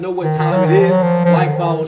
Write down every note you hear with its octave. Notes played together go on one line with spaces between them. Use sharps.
D#3
D#3
F#3
D#3
F3
F#3
F3
F3
D#3
D3
D#3